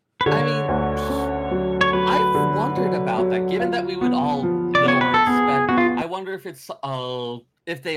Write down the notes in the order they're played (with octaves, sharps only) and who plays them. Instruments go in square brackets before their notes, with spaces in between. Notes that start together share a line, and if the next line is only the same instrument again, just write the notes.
[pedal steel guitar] B4
[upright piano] D3 [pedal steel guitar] C#5
[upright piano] D2
C#4
F#3
[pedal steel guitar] C#5
[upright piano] F#3 [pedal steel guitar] B4
[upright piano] D3
F#3
F#3
F4
B3
F3
[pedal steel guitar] D5
[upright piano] B3 [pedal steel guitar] C#5
[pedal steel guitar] B4
A4
[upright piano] B3 [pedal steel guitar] G#4
[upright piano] B3 [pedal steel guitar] F#4
[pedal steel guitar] F4